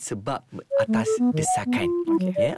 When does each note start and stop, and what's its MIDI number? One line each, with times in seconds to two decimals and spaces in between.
0.71 0.82 73
0.88 1.04 57
1.05 1.18 69
1.19 1.30 59
1.33 1.44 51
1.46 1.58 78
1.65 1.77 59
1.80 2.02 65
2.06 2.17 64
2.19 2.30 54
2.35 2.44 74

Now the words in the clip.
sebab atas desakan. Okay. Ya,